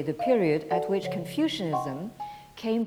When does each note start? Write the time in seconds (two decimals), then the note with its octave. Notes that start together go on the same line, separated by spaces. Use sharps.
0.19 D#5 F5
0.71 F#4 A4 D5 F#5 G#5 A5
1.02 C#3 F3 C5 C#5 F#5
1.72 D#5 F#5 G5 C6 C#6
2.20 G#5